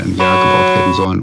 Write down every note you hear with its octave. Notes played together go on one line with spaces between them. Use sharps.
F#3 B5 C#6 E7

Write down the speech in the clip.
im Jahr gebaut werden sollen.